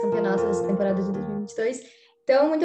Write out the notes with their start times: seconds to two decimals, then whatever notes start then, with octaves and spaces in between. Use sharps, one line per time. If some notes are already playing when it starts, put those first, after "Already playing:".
Already playing: A#4
0.12 F3
0.37 F2
0.64 F2
0.88 F2
1.14 D#2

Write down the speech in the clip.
campeonato, dessa temporada de 2022. Então, muito